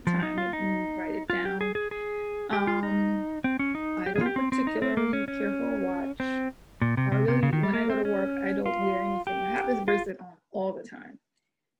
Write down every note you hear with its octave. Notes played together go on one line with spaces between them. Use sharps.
F3
D#4
F4
D#4
F4
G4
G#4
G#4
G#4
G4
F4
D#4
C4
C#4
D#4
G4
G#4
F4
G4
C4
C4
D#4
C4
A#3
C#4
C#4
C4
A#2
C3
C3
C3
C#3
D#3
G3
A#3
C4
C#4
F4
G4
F4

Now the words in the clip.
time it and write it down. Um, I don't particularly care for a watch. I really, when I go to work, I don't wear anything. I have this bracelet on all the time,